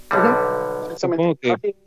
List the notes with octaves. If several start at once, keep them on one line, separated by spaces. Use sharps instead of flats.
B1 D3 G3